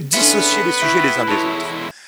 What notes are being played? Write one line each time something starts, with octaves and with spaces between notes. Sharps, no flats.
D3 B3 C#4 E4 B4 C6
E4 E5 G5 C#6
E2 G#3 A4 C#5